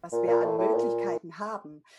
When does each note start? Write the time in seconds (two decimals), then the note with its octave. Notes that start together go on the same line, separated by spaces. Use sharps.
0.12 A#2
0.27 A#2
0.43 A2
0.58 A2
0.74 A#2